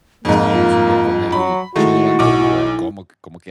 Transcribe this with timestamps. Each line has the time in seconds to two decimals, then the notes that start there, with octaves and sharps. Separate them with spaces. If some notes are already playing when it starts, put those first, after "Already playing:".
0.25 F2 G#2 A#3 D#4
0.53 F4
1.32 F#3 B5
1.76 D#3 G#3 A3 E4 F#4
2.19 B1 D6